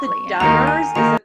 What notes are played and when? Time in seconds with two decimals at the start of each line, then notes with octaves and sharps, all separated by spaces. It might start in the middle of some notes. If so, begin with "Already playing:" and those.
Already playing: C#6
0.40 D#2 D#3 A#3 D#4 A#5
0.67 G#5
0.95 D#3 A#3 D#4 A#5